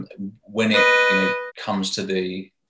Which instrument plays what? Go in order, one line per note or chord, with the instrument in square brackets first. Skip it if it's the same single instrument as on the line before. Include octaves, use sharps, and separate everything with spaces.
[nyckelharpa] B4 D#5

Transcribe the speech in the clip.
when it, you know, comes to the